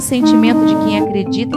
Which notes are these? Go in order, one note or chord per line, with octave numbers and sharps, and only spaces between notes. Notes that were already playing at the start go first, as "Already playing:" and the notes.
D#4
D#4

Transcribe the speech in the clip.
sentimento de quem acredita